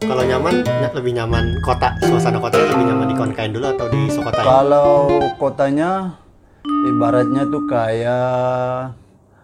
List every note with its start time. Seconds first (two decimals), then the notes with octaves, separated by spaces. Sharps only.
0.01 A3
0.20 F2
0.51 B3
0.65 B2
1.29 G#1 E2 G#6
2.02 E3 F4 G4 D5 F#5
2.53 G#3 E4 F#4 A#4 F5 D#6 E6
2.72 C3 G4 A5
3.64 G4
3.79 D5
3.92 C#3
4.09 D4
4.22 F#5
4.33 D#5
4.49 D3
4.60 D4
4.85 F4
4.97 D#3
5.09 F4
5.21 G5
6.65 D4 D#6